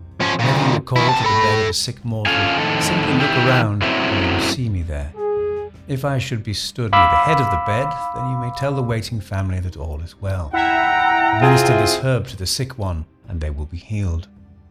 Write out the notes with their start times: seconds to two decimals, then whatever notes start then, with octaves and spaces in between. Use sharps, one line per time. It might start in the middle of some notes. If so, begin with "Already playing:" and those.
0.20 F3 C#4
0.39 D2 A#2
0.96 D#3 E4
1.08 C3 A5
1.24 A4 B5
2.26 D3 C#4 F4 A4 F5 G#5
2.58 F2 A2 D#3 A4
3.20 D#3 E4 G4
3.82 F#2 F#3 A3 C4 E4
5.16 G#4
6.93 F5 B5 D6 E6
10.53 E4 E5 F#5 G5 A#5
11.41 C4 F4 G#4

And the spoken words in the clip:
Whenever you are called to the bed of a sick mortal, simply look around and you will see me there. If I should be stood near the head of the bed, then you may tell the waiting family that all is well. Administer this herb to the sick one, and they will be healed.